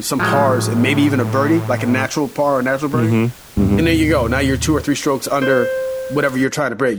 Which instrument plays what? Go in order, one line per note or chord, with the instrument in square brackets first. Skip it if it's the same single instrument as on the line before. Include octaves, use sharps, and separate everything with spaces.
[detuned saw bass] A2 [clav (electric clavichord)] F3 F#3 G#3
[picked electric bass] D#2 A2 C3
[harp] C5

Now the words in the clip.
some pars and maybe even a birdie, like a natural par or natural birdie. Mm-hmm. Mm-hmm. And there you go. Now you're two or three strokes under whatever you're trying to break.